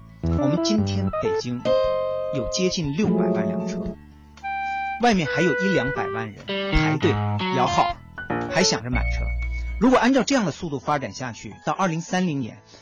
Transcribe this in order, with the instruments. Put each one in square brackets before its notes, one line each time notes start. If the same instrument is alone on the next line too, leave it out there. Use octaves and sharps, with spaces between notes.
[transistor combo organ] E2
D4
E4
G2
D#5
A4
[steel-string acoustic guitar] C5 D#5
[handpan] F3 F#3 G#3 A3 G#4
[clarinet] G5
B4
G4
[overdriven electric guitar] G3
D#3
G#2
F#3
F4
[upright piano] F#6
A#1
C#5
A4
[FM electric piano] A#1 C#7